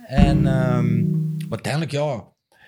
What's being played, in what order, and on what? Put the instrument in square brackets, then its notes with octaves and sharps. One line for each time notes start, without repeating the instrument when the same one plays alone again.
[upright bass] D#3 F#3